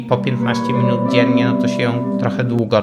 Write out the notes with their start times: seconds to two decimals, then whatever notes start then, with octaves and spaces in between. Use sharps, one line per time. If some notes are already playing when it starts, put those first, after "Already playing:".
Already playing: A#3
0.09 G3
0.24 A#2
0.39 A#3 B4 C#5
0.57 E3
0.72 G3 C5 D5
0.90 E3
1.03 C4 D5 E5
1.22 B2
1.37 G3
1.54 B2
1.70 B3
1.86 A#2
2.02 G3
2.18 A#2
2.34 A3